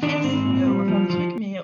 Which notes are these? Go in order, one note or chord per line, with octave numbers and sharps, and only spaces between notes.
D#3 D4
G#2 C4
A#2
G3
F3
F3